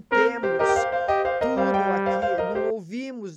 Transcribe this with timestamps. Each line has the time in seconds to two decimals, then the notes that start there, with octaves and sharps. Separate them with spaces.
0.12 C4 A#4
0.43 G4 C5
0.59 G4 A#4 D#5
0.69 G5
0.76 C5 F5
0.92 C5 F5
1.08 G4 D#5 G5
1.25 C5 F5
1.41 A#4 D#5
1.57 G3 C5 F5
1.74 D#5 G5
2.06 C5 F5
2.22 C5 F5
2.38 A#4 D#5
2.55 G4 C5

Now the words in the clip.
temos tudo aqui, não ouvimos